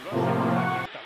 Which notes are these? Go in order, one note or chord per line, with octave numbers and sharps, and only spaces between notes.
A2 C3 F3 A#3
F#5 C#6